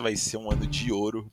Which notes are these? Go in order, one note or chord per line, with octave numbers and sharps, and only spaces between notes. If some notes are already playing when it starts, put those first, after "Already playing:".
D3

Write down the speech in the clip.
vai ser um ano de ouro